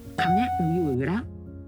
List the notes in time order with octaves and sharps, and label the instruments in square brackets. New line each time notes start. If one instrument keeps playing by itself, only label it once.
[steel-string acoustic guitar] F#5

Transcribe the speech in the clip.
คำเนี้ยหนูอยู่อยู่แล้ว